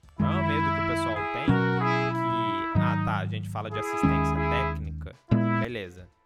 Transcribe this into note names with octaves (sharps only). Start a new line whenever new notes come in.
F#2 D#3 G#3 E4
E4 G#4
B2 F#3 C#4 F#4 A#4
E4 G#4
E4
G#2 D#3 F#3 D#4
E4 G#4
D#2 D#3 G#3 C#4
E4 G#4
A#2 G#3 B3 E4